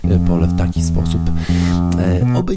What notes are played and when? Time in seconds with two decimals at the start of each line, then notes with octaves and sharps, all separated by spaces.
0.04 F2
0.76 E2
1.49 F2
2.21 B2